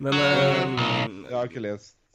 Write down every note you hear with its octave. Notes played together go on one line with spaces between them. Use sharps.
F#3
B1